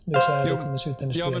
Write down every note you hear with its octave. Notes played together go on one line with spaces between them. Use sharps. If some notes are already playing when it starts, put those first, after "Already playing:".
C5 F5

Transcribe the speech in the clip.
Det är så här Jo, det kommer se ut när ni Ja spelar.